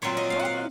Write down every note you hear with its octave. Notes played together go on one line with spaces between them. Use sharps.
A#2 F#3 C4 F4 C#5
D#5
F5
F#5
F5